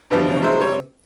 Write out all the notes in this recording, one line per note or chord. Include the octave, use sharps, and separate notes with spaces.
G2 B2 D3 E3 F3 G3
F#3 G#3 E4 C5
G3 C#5